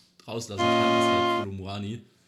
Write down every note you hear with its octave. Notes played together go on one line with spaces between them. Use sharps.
A#2 C#4 F4 D#5